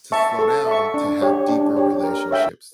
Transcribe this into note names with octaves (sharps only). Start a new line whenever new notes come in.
E5 A5 C#6
A4
E5 A5 C#6
D4
G4 C#5
D4
G4 C#5
A#4
C#5 E5 G5